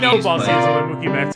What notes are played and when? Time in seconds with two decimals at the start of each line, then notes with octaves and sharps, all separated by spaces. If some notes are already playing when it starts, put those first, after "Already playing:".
Already playing: C3
0.36 A#2
0.46 C3 F4 A#4 D5
1.06 D3 G3